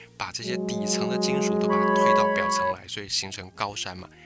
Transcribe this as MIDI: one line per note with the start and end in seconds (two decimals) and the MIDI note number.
0.42 2.73 54
0.42 2.73 56
1.69 2.70 73
1.69 2.70 83